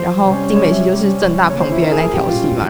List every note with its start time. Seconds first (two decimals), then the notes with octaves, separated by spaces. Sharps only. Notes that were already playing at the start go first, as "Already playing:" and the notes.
Already playing: F3 C5
0.24 C3 G3 C#4
0.56 C#5
0.72 E5
0.88 C3 G3 C#4
1.50 C#3 E3 A#3 C#4 C#5
1.60 C5
1.72 E4
1.82 A#4
1.92 G#4
2.03 G#4
2.13 A#2 G3 C#4 G4
2.29 F4
2.44 F4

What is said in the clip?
然后景美溪就是正大旁边的那条溪嘛。